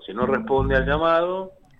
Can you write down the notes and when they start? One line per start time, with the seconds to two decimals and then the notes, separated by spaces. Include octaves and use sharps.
0.22 A3
0.58 A1